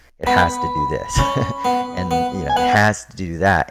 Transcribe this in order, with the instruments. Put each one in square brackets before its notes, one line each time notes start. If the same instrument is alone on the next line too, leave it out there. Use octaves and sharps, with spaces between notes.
[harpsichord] B3 [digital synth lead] B5
[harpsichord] C#4
B3
B3
[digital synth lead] G#5
[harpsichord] B3 [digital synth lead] F#5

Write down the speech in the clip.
it has to do this. And you know it has to do that.